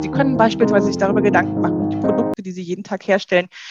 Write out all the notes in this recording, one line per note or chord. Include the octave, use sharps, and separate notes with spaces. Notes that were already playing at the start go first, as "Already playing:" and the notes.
Already playing: D#2
D#3 C4
C2
C3 G#3 D#4
F2
C3 F3 A#3
G#1
G#2 F3
G#1
G#2 G#3 C4 D#4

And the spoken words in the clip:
Sie können beispielsweise sich darüber Gedanken machen, ob die Produkte, die sie jeden Tag herstellen,